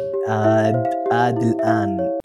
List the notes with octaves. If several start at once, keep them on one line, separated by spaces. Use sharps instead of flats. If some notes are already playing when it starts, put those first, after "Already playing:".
Already playing: G4 C#5
G4
E4 E5
F5
C5
F5
G4
E4
E5
E4 F5
C#5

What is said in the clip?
آد آد الآن.